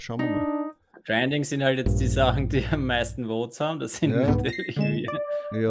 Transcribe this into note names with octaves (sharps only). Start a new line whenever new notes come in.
D4 D#4
A#1 G2
C2 G#2 B3
A#6 C7
D3 G#3 E7
D5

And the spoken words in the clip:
schauen wir mal. Trending sind halt jetzt die Sachen, die am meisten Votes haben, das sind Ja. natürlich wir. Ja,